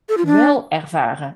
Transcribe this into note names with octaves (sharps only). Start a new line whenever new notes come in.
A4
F4
D4